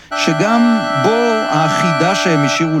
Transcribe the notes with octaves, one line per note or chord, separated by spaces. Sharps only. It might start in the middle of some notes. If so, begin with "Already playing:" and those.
D4 E5 G5 F#6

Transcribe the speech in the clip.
שגם בו החידה שהם השאירו